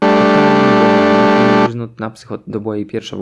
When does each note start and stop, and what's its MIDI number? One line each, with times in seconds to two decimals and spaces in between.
0.02 1.66 55
0.02 1.66 57
0.02 1.66 62